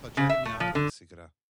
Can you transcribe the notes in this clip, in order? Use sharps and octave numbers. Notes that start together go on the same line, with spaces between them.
C#3
E5
A3
F3
D3